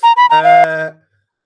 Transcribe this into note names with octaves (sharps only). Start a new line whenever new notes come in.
A#5
B5
A#5
F5